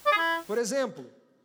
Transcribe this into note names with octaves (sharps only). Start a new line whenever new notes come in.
D5
G#4
E4